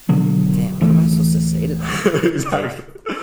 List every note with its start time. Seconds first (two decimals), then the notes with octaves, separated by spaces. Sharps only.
0.09 B2 D3 F#3
0.81 D1 E3 A3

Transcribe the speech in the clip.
damn, what am I supposed to say to them? exactly.